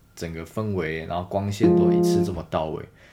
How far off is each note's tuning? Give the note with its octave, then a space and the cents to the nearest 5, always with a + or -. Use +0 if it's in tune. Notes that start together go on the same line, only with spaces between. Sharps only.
F3 +0 G#3 +0